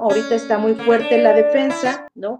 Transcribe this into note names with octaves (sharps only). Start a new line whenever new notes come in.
C#4
A#3
C#4
D4
E4
F4